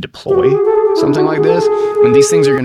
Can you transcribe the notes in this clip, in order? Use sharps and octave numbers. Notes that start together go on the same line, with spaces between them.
G4
F#4
G4
G#4
A4
G#4
G4
E4
D4
F#4
G#4
A4
G#4
G#4